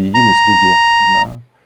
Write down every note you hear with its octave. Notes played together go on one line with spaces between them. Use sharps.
A#5